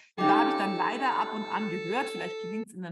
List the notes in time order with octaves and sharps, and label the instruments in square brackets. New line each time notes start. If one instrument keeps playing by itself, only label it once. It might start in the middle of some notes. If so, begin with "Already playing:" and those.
[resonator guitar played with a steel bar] C#4 D#4 G4 [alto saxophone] A4